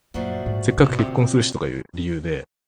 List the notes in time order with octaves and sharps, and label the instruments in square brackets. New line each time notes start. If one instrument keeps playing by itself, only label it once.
[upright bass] F#2 [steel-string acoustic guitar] A#2 F3 A3 D4 F#4
[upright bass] G#2
C#3
C3
B2
C3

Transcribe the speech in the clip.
せっかく結婚するしとかいう理由で